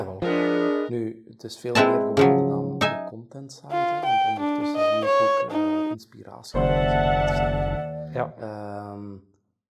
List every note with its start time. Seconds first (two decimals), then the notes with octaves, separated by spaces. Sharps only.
0.22 F3 G#3 B3 D4 A#4
1.75 G#3 C4 E4 B4 A5
2.17 C#3 F3 F#3
2.81 D#4 E5 G#5
3.71 F4
4.05 G5
4.40 D4
4.76 D#5
5.05 C#5
5.51 D#4
6.54 F#1 D#2 C5 D5 E5 F#5 A5 C6